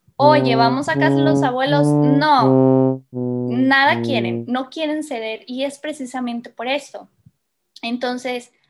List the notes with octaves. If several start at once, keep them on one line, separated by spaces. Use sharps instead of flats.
C3
C#3
D3
C3
B2
A#2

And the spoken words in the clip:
oye, vamos a casa de los abuelos, no, nada quieren, no quieren ceder y es precisamente por esto. Entonces,